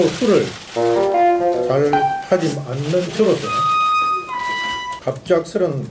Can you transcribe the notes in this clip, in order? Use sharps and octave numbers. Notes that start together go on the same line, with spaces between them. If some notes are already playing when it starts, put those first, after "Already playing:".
A#2
G3
F4
F3
B2
G5
D#6
B5